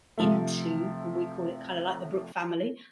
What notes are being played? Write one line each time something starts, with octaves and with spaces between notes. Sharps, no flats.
C3 F3 A3